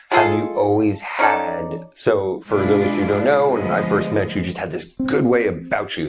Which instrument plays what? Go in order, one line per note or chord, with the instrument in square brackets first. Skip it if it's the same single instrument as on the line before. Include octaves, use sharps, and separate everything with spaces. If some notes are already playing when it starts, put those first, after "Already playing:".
[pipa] G#3 F4 G#4 A4
C#4 D#4 A4 D5
[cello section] B2 G#3 D4 E4 F4
D3 F3 G#3 A3 B3 D#5
[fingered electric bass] C4